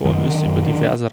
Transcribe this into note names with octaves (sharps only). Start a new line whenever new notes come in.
F#2 D#3
D3
F#2
D3